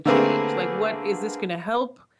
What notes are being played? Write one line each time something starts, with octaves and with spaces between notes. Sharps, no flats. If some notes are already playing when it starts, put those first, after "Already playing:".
D3 A3 A#3 C4 G#4 B4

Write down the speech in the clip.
change? Like, what is this going to help?